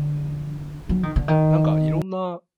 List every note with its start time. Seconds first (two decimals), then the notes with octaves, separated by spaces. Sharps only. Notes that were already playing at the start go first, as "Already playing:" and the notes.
Already playing: D3
0.89 F#3
1.03 D#3
1.16 D3
1.28 D#3